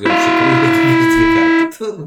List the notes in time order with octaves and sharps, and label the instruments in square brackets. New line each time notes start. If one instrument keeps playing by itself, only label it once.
[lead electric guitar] E4 F5